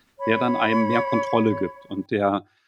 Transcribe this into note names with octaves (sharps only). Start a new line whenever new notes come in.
C#5 B5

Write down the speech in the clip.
der dann einem mehr Kontrolle gibt. Und der